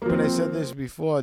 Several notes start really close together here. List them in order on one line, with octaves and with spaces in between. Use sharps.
A#3 F3 C4